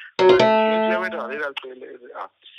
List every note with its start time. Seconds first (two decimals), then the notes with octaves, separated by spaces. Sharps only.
0.19 F#3
0.29 F4
0.39 A3